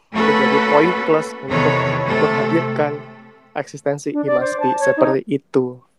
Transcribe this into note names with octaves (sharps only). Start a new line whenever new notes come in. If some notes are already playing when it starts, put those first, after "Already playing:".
A3 A#3 C#4 F#4 A4 B4
E2 C3 D#3 A4 B4 C#5
C3 A3 A4
D4
D5
C5
A5
C#5
D#4